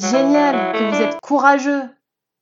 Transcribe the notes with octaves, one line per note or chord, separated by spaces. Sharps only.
F#3
E3 E4
F#3
F#3
A3
D4